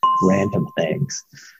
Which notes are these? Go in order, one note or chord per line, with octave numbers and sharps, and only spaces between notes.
C6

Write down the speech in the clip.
random things